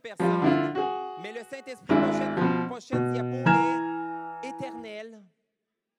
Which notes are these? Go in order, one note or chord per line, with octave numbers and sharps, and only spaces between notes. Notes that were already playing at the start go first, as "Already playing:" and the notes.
F3 G3 F4
D3 E4 F4
F#4 G#4
G#1 G#3 D4 E4
B2 F3
B2
E3 G#5 A#5 F6 G#6 E7